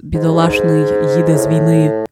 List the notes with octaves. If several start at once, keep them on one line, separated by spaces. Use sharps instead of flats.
G#2
G2
G#2
A2